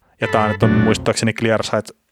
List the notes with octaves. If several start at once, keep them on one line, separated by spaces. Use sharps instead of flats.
G2 A4 B5
B1 F2 A#2 F#3 D4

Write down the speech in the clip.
Ja tämä nyt on muistaakseni Clearsight